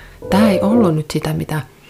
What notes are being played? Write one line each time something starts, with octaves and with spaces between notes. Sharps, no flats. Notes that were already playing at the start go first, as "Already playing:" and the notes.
B4
C5
D5
C5
B4
F4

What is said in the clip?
tämä ei ollut nyt sitä, mitä